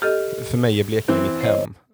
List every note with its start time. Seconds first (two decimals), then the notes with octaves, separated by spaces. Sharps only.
0.02 G4 A4 D#5 F6
1.08 E3 C4
1.41 C5 C#5 D#5